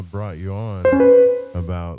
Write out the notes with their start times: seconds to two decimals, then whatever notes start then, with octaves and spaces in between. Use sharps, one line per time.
0.85 C5
0.92 C#4
1.00 B4